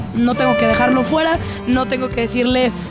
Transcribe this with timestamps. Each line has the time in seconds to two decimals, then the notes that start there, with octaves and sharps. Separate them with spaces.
0.36 D5